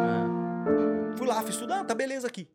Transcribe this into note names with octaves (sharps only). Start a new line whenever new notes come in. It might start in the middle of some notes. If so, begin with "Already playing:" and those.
Already playing: F3 A#3 F4 A#4
A3 D4 A4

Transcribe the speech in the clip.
Aham. Fui lá, fiz tudo. Ah, tá beleza aqui.